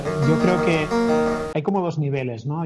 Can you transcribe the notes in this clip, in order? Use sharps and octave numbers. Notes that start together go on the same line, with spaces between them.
F#2
A#3
D#3
F#2
F#2
A#3
D#3
F#2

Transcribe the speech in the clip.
yo creo que hay como dos niveles, ¿no?